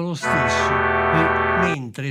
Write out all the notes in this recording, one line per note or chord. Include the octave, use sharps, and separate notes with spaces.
E2 B2 A3 B4
G4